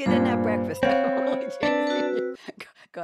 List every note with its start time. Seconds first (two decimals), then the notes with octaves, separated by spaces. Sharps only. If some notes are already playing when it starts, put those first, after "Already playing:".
0.06 G2 A#2 C5 B5
0.83 C4 C#5 F5 F#5
1.63 C4 D4 B4
1.87 F#4 B4